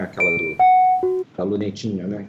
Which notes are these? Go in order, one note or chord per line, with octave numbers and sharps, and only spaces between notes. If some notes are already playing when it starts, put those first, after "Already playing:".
D7
F#5
F#4